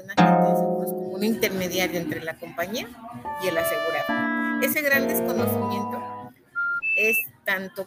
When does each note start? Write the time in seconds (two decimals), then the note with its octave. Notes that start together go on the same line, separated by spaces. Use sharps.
0.17 F3 F#3 G#3 D#4
3.25 D5 A5
3.57 E5
4.09 A#3 D4 E4
4.92 F2 F3 A#3 C5 E5
5.38 G#2 B3 D#5
5.62 B5
6.56 F6
6.82 E7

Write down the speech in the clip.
un agente de seguros como un intermediario entre la compañía y el asegurado. Ese gran desconocimiento es tanto